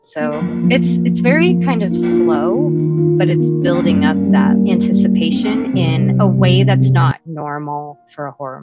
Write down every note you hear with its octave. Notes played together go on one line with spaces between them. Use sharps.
A#3
F3
F3
A#3
F3
F3
A#3
A#3
F4
F4
F4
D#3
D#3
F4
D#3
A#3
C#4
G2
A#3
G3
A#3
A#3
G3
G3
C4
C4
C3
G3
G3
C3
C4
C3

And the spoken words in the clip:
So it's it's very kind of slow. But it's building up that anticipation in a way that's not normal for a horror